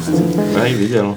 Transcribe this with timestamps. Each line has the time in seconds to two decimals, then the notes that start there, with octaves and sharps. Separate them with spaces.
0.07 D#3
0.13 D3 E3 F3
0.38 G#3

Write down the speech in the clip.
prostě. já ji viděl.